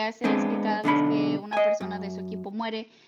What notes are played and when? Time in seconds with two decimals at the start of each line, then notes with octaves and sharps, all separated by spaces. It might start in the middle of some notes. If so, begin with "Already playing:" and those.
0.24 G#3 B3 C4 D4
0.84 B1 D3 D4 B5
1.53 D#5 G#5
1.81 F#2